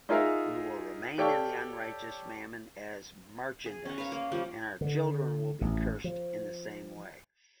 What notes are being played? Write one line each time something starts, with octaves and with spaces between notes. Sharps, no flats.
D#4 F4 G#4 A#4 E5 F5
G4 A4 C#5 D5 F5 G5
G#4
C#4 F#5
B4 C#5 F5 A#5
A#3
F3 G3 A#3
D3
A1
F3